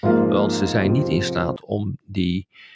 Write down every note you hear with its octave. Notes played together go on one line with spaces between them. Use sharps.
G#2 F3 A#3 F4
C3 F3 C4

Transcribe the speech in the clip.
Want ze zijn niet in staat om die